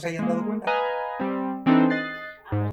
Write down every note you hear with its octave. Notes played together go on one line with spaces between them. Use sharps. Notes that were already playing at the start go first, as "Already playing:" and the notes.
G#3 A#3
B4 D#5 F5 G#5 A#5
G3 C4
E3 C4 D4 D#4 A4
D#5 F#6 A6 C7
G#2